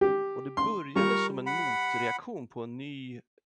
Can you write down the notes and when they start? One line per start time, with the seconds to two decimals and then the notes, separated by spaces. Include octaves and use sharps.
0.01 G4
0.57 C6
0.96 G3 F4 A#4 A#5 C#6
1.46 F#5 B5